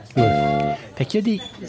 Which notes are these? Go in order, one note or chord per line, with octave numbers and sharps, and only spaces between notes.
D2 F5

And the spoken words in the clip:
Ouais. Fait qu'il y a des.